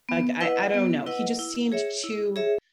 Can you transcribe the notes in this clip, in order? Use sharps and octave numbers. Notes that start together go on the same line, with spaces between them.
B3
E4 B4 D#5 F#5
B3
E4 B4 D#5 F#5
E4
G#4 C#5 E5
E4
G#4 C#5 E5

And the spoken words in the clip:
Like i i don't know. He just seemed too